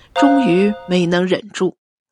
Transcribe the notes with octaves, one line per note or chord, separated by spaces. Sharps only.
C5 F5 A#5 D#6 F#6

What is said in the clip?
终于没能忍住。